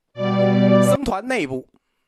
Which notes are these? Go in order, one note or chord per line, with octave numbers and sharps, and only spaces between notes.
B2 G3 D5